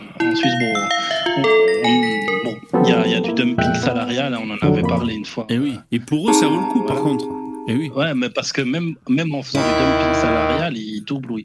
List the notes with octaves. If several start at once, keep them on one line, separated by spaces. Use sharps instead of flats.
E4
F5
C7
E6
F5
E5
F4
A4
A#6
G#5
B6
A#4
F3 F#3 B3 C4 G4 A4
A#3 E4
F2 A#2 G#3 E5 G5 F#6
B3
F2 D3 F#3
F2 A#3 B5
C4 D#4 G4 G#4 A5 A#5
D#2 D#3 E4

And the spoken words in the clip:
en Suisse. Bon, on, bon, il y a, y a, du dumping salarial, hein, on en avait parlé une fois. Et oui. Et pour eux, ça vaut le coup, par contre. Et oui. Ouais, mais parce que même, même en faisant du dumping salarial, ils doublent ou ils